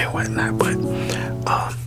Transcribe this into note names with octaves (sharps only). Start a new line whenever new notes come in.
A2
A2
F#3
C#4